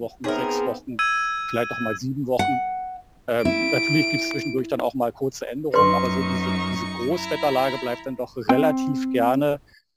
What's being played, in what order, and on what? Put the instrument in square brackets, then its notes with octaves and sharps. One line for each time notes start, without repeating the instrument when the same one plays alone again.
[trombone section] B3 C4 [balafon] D#4 C#5 E5 [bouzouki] G#4 A#4
[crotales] E6 G#6 D#7
[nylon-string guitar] F#5
[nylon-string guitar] E4 [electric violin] D7
[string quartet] F#2 D#4 C#6 [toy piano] B4 C6
[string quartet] E4 A#5
[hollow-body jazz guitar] C4 G5